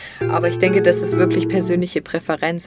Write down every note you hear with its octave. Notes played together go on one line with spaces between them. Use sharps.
A#2 F4 G4
G4 A4
F#3 A3 F#4 G#4
G4
A#2 E4 F#4
F#3 A3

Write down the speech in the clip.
Aber ich denke, das ist wirklich persönliche Präferenz.